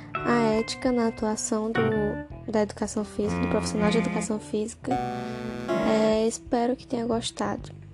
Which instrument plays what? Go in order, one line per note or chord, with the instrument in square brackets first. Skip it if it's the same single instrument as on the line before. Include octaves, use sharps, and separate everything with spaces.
[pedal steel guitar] D3 F#4 E5
C5
[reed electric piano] G#2 C3 F#6 [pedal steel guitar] A#3 C4 F#4
[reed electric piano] D2 A6 [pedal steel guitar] D4
[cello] F2
F3 G#3
[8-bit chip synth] B2 [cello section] A3 [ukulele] F#5
[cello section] D#3 G3 A3 [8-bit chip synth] C#4 [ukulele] F4 E5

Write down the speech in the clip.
a ética na atuação do, da educação física, do profissional de educação física. É, espero que tenha gostado.